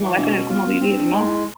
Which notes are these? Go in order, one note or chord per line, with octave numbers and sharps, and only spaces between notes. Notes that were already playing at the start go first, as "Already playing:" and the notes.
Already playing: E3
B2 D4
C#4
B3 F4
B3
B3 C4
D#4
D4
G#3 D#4
E4